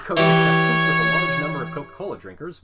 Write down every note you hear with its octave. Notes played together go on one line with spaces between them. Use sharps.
E3 G3 C#5